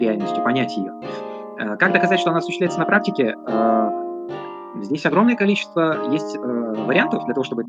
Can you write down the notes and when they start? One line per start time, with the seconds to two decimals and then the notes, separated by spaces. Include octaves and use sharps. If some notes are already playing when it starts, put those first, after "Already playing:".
Already playing: F3 G#3
0.20 A#3 D#4 G#4 C5
1.02 G#3 D4 G4 C5
1.83 G3 D4 F4 C5
2.65 G3 A#3 D#4
3.48 G#3 C4 F4 C5
4.29 G3 D4 G4 A#4
5.10 G#3 D4 G#4
5.92 G#3 D#4 G#4
6.74 D#3 G3 A#3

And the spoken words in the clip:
реальностью, понять ее. Как доказать, что она осуществляется на практике? Здесь огромное количество есть э, вариантов для того, чтобы это